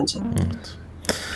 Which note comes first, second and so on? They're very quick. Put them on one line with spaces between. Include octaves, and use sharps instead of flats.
G#3 G3 C#4 A#3